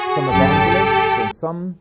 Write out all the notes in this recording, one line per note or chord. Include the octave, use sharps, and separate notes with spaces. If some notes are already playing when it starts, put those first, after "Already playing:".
Already playing: F#4 G#4
G#1 F#2 C#3 G4 A4